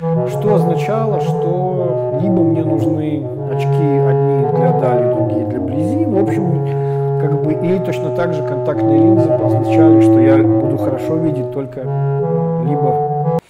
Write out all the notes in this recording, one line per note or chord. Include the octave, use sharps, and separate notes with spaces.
E3
B2
C#3
E3
D3
D3
C#3
D3
E3
D3
C#3
C#3
B2
B2
A2
B2
A2
G#2
G#2
B2
C#3
C#3
D3
E3
D3
B2
A2
G#2
F#2
G#2
A2
D3
C#3
B2
A2
B2
B2
A2
A2
A2
G#2
A2
B2
G#2
B2
C#3
E3
D3
D3
E3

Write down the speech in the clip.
что означало, что либо мне нужны очки одни для дали, другие для близи. В общем, как бы, и точно так же контактные линзы означали, что я буду хорошо видеть только э, либо